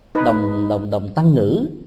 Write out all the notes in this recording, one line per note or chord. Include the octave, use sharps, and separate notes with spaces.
D#4 B4